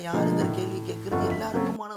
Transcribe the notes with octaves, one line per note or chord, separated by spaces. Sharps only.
B2 D3 F3 G#3 A#3
A2
G1 F2 F4 A4 F#5 C#6
B6
C#3 F#3 A#3 C4 C#4 A4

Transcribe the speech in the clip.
யாருங்கிற கேள்வி கேட்குறது எல்லாருக்குமான